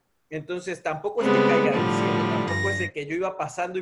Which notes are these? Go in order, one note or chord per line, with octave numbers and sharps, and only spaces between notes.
C#3 G3 G#3 B3 C4
A2 D3 F3 G3
G2 A#6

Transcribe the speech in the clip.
Entonces tampoco es que caiga del cielo, tampoco es de que yo iba pasando y